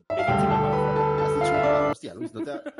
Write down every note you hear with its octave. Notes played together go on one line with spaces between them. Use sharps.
E5
F5
D2 D3 G3 G4 G5
A4 A5
B4 B5
A4 A5
A4 A5
F4 F5
E5
D4 D5